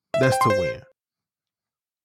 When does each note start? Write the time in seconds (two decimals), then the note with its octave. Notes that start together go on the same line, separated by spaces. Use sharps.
0.14 E5
0.23 C5
0.32 G5
0.41 C6
0.50 C5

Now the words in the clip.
that's to win